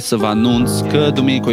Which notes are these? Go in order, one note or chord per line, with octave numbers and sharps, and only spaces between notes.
G4
G#1
G#6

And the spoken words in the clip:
să vă anunț că duminică a